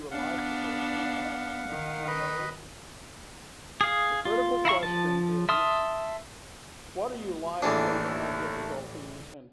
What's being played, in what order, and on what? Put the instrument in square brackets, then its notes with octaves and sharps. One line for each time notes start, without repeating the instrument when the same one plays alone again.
[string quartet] B3 D4 [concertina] F5 F#5
[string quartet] D#3
[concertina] B4 D#5 B5
[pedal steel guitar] G#4 F5
F4
E4 F5 A#5 C#6
F3 A5
E5 A5 C6 D#6 F6
[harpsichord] A1 E3 G#4 [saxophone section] D#2 A3 [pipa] D4